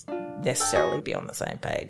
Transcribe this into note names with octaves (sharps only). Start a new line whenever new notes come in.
D4 F4
A4 G5
F#4 G#4 D#5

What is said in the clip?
necessarily be on the same page.